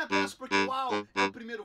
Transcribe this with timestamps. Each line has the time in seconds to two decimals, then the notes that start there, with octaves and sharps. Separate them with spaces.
0.11 G2
0.52 G2
0.91 G#2
1.17 G2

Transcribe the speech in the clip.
apenas porque, uau, é o primeiro